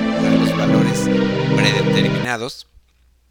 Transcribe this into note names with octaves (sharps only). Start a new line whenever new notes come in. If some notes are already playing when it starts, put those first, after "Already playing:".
Already playing: E3 A3 C4 D5
C#5
C3 D#3 G3 B4
A#4